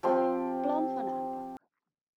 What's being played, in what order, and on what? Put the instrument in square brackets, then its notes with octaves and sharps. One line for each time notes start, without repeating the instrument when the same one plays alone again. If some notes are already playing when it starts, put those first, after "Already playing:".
[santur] F3 C4 G4 C6